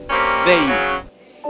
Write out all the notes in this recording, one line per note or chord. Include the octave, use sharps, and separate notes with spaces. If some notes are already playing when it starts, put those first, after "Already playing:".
G3 A#3 C4 C#4 G4
C#3 F#3